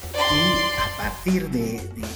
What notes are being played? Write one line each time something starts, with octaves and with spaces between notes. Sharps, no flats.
D5 C6